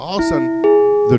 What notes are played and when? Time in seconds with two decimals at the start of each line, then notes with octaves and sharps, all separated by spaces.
0.19 E4
0.64 G#4